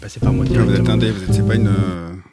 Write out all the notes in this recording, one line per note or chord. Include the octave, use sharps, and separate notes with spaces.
E1 D2 C3 A#3
A#1 B2 F3
A#1 G#2 G3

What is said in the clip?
passaient par moi Ouais, Vous directement. êtes indé, vous êtes, c'est pas une. euh,